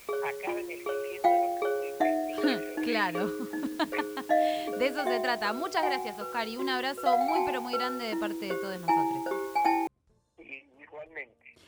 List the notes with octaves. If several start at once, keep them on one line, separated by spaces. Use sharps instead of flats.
G#4 C#5
F4
G#4 C#5
F4 F5 G5
G#4 C#5
D#4 E5 F#5
G#4
C5
D#4
G#4 C5
D#4
G#4 C5
D#4 D#5 F5
G#4
C5
G5
F#4 E5 F#5
B4
G5
F#4 F#5 G#5
B4
F#4
B4
F5
F#5
G5
G#5
F#4 G5 A5
B4
E4
G4 C5
E4 G#5 A#5
G4 C5
G#5
E4 G5 A5